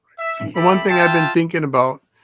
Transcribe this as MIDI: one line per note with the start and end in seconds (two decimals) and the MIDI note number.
0.19 0.42 76
0.56 0.82 67
0.56 0.82 69
0.56 0.82 76
0.56 0.82 83
0.89 1.31 65
0.89 1.31 76
0.89 1.31 79
0.89 1.31 81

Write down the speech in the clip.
and one thing i've been thinking about